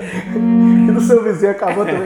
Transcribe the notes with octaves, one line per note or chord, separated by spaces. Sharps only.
F#3 A#3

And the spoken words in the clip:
E do seu vizinho acabou também.